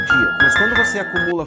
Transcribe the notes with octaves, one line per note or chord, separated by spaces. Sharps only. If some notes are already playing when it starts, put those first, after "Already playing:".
Already playing: G#6
F6
G#6
A6
A6
G#6